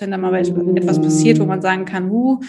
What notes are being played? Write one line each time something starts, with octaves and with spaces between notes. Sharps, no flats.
F#3
F3
F3
F#3
F3
F3
D#3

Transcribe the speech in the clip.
wenn da mal etwas passiert, wo man sagen kann, uh,